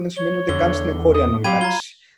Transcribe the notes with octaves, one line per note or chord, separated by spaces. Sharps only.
C#5 G7
F2 D3 G7
E2
D#6
F#3 C4 G4 F5 G5 B5 G#6 D#7
F4 A#5 G#6 G7